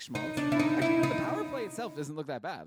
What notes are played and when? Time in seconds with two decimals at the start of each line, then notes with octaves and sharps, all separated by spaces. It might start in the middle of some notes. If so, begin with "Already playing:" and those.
0.15 D#4
0.37 D4
0.52 E4
0.60 D#4
0.82 E4
1.03 D#4